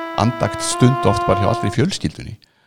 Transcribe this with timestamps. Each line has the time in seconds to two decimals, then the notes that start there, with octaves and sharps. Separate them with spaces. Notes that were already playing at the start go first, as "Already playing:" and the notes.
Already playing: E4
0.72 F4